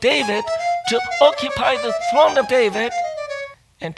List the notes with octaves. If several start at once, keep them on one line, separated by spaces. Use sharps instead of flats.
G#5
A#5
E5
F5
F#5
F#5
F5
E5
C#5
D5
C#5
C#5
D5
E5
F5
F#5
G5
G#5
G#5
G5
F#5
F5
D#5
D5
C#5